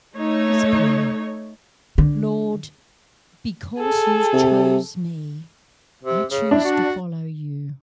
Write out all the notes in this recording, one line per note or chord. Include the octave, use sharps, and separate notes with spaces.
A3 D#4 C#5
D3
G#4 A4
C3
C3
C#3
D4 E4
F#4